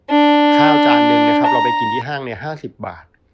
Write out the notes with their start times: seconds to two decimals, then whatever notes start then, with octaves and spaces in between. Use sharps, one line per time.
0.10 D4
1.46 A#5